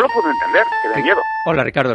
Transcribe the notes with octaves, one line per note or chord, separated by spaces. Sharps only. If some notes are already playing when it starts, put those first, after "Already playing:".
A#5
A5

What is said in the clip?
lo puedo entender, que dé miedo. Hola, Ricardo.